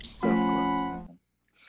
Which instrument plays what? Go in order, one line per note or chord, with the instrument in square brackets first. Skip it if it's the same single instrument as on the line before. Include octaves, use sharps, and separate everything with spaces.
[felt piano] F3 [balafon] A3 [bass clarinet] C#4 [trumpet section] F#5 B5